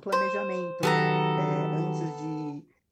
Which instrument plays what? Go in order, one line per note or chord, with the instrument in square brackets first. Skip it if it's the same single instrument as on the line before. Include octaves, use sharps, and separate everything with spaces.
[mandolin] C5
[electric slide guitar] D#3 F#3 G4 [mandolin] B3 A4 A#5